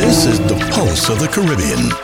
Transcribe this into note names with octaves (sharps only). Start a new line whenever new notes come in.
D1 D#3 E3 B3 E4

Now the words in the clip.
This is the pulse of the Caribbean.